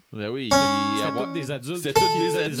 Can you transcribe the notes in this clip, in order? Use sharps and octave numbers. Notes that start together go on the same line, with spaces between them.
C#4
A4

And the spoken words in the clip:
Ben oui, C'était avoir- tous des adultes. C'était tous des adultes.